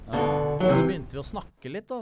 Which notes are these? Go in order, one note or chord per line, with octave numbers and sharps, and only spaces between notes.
B2 D3
F#3
C3 E3